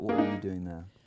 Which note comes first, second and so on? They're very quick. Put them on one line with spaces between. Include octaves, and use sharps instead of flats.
A#3 G#4 D4 D#4